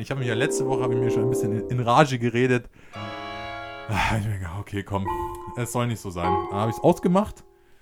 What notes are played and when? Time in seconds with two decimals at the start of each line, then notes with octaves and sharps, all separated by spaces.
0.17 A#3 C4 D4 E4 G4 B4
2.93 G#2 G#3 E4 C#5 E5 F5 D6
5.05 F4 A5 C6
6.24 F4 G4 F#5 G#5 C#6